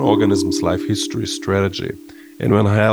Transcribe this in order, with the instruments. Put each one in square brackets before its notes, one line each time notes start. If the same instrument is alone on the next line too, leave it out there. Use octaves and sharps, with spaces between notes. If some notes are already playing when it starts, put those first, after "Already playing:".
[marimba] D4 E4 G4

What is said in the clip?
organism's life history strategy, and